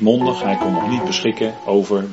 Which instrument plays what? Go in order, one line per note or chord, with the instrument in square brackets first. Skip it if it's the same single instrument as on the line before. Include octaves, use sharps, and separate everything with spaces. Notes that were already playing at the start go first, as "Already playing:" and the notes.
[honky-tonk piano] F#3 [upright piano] A5
[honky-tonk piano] B3
[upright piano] G#5
[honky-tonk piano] E4
[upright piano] A5
[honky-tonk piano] G#2
[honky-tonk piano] F#3 [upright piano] A5